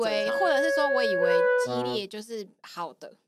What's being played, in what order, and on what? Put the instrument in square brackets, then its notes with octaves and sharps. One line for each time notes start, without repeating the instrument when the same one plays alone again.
[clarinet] C#5
[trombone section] B4
B2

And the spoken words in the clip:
我以为或者是说我以为激烈就是好的，